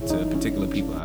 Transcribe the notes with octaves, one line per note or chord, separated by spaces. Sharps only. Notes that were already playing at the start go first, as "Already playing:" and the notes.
Already playing: F#2 E3 E4 G#4 C#5
D#4
C#4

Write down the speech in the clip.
to particular people. I